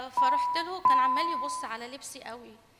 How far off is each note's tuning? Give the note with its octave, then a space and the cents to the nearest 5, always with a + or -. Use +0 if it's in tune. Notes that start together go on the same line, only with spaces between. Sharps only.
B5 -10
B5 +40